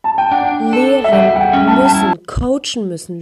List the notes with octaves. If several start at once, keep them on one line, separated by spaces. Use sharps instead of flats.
A5
G5
D4 F#5
A4
E5
G3 F#5
F#5
G5
C#4
A5
A5
E4